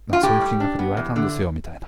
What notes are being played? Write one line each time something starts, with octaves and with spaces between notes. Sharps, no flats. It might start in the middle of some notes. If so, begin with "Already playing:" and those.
F4
A2 G4
G3
D4
B3
E2
D3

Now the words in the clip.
そういう金額で言われたんですよみたいな。